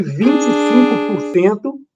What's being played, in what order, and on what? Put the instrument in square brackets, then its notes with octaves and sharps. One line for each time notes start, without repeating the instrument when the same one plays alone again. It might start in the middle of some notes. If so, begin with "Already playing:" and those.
[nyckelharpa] D4 G#4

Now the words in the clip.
25%